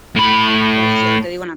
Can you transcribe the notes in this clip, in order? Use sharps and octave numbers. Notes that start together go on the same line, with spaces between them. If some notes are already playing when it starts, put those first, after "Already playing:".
A2 B5